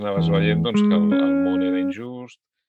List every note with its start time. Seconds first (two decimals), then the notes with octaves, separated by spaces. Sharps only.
0.17 E2
0.74 G#3
1.12 C#4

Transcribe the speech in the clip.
anaves veient doncs, que el, el món era injust,